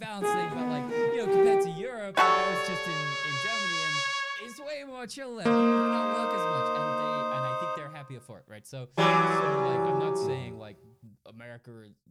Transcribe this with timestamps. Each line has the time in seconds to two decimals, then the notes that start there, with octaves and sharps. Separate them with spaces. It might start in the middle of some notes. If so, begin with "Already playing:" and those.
0.22 G#4
0.56 B3
0.92 A#4
1.24 G4
2.17 G3 F#4 A4 C#5
5.45 A#3 D#4 C5
8.97 E3 F#3 G3